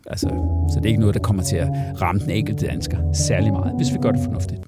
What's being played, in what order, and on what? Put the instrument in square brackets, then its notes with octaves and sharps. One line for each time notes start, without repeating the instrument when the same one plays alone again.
[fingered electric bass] E2 C#4
E2
D3
D3
F#2
F#2
C#3
C#3
F#2
F#2
D3
D3
E2
E2
D3
D3
F#2 C#4
F#2
B3
C#3
B3
C#3
F#2
F#2